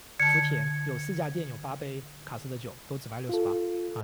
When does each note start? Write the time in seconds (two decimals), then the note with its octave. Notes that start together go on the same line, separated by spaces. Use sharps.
0.20 D3 A5 G#6 C#7
3.29 F4 A4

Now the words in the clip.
福田有四家店，有八杯卡斯的酒，都只卖六十八啊！